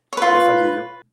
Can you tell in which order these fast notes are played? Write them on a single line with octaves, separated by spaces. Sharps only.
C#5 B4 F4